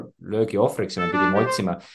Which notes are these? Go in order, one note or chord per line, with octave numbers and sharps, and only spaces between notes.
A4
D4
G4
C5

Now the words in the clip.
löögi ohvriks ja me pidime otsima,